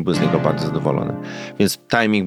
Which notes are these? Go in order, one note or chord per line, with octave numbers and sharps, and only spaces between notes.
C3 F3 G#3 D4